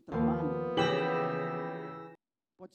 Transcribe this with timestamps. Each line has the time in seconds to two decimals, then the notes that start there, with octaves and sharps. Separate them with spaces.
0.12 D#2 F3 A#3 B3
0.77 C#3 E3 G4 E6 A#6 F#7